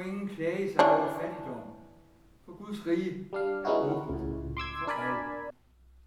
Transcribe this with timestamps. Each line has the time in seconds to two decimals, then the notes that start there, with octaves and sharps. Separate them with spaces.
0.79 E3 C#4 D4
3.33 G3 D4 F5
3.65 G#3 B3 C#4 D#4 E4 F#4
4.09 C#2 A2
4.57 C6 D6 E6 G#6
4.87 D4 A#4 D5 G#5 B5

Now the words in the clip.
ingen klage sig over fattigdom. For Guds rige er åbent for alle.